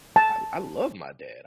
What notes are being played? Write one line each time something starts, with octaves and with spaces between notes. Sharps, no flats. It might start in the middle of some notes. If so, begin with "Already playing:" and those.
A5